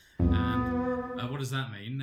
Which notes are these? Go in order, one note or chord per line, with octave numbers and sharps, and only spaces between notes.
C2 F2 B3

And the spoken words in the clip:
And uh, what does that mean?